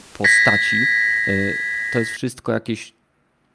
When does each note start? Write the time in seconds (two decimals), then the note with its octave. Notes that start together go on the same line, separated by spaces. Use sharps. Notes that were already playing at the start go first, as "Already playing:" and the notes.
0.24 G#6 A#6 B6